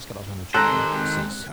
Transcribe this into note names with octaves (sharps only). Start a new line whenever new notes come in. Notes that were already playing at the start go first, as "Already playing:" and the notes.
C3 D#3 G#3 C4 A4 C5 A#5 F#6